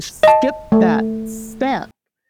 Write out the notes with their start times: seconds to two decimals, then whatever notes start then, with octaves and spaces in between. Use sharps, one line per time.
0.23 D#5 A5
0.72 A3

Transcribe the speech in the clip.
skip that step,